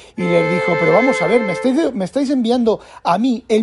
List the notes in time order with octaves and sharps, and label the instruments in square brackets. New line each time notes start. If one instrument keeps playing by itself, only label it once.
[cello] A4 C5